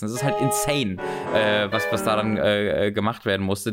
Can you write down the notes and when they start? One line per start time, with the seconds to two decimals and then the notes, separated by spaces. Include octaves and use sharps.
0.16 G#4 D#5
0.98 D3 G3 G#3 C#4 F#4
1.25 B2 E3 F3 G#3
1.72 G#3 E4 B4 D5
1.91 D#2 G3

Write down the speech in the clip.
Das ist halt insane, äh, was, was da dann äh, gemacht werden musste.